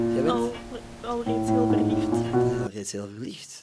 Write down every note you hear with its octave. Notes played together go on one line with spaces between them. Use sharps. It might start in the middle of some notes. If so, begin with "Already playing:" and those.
Already playing: A#2
A2
A2
G#2
A2
A#2
B2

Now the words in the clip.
Jij bent- Al, al reeds heel verliefd. Jij bent al heel, reeds heel verliefd.